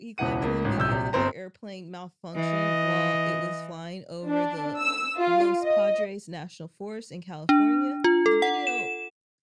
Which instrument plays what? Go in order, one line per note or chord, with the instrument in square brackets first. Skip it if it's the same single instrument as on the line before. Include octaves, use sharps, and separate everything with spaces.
[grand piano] E1 C#2 E3 F#5 D#7
C#2 A#3
A1 G#2
D1 C2 E6 G6
A#1 C3
G1 C4 C5 A#5
[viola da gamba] E3 [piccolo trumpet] D#5
[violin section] D4
E6
F4
D#5
[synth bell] D4
F4
A4
F#5
E7